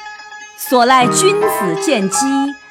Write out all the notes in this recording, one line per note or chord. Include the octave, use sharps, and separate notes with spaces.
D#3 G3 D#6
E4 A4 D#5 G5 B5 C6
G4
G#5 D6 E6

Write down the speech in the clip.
所赖君子见机，